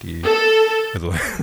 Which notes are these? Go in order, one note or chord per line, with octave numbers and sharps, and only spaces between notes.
A4